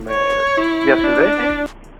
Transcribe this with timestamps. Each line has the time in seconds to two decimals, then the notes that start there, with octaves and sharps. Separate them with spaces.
0.10 C#5
0.58 E4
1.04 D4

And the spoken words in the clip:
με διασυνδέσεις,